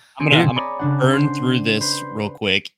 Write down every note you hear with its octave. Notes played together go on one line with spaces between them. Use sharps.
C4 G#4
C#5 D5 A#5 B5 D#6
C#3 D4 F#5
C5
B4 C5